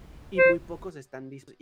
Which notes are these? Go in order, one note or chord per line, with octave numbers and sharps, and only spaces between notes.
C5